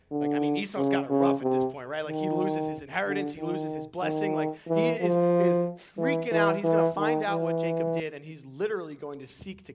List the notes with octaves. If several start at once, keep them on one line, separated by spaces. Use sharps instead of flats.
D3
C#3
C#3
C3
D#3
D3
D#3
D#3
E3
F3
E3
E3
E3
D#3
E3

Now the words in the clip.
Like, I mean, Esau's got it rough at this point, right? Like, he loses his inheritance, he loses his blessing. Like, he is, is freaking out. He's going to find out what Jacob did, and he's literally going to seek to